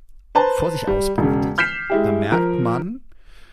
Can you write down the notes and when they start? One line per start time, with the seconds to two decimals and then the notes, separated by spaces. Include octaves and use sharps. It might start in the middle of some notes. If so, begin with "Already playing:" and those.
0.35 B4 C5 A5 A#5
0.87 G3
1.18 E1 C#3
1.58 F6 G6 B6 C7 E7
1.90 G#3 E4 G4
2.32 F3 A#4